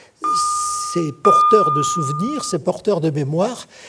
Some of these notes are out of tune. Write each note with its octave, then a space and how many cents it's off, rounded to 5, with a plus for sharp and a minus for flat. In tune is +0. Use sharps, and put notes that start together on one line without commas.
D#6 -45
D#6 -45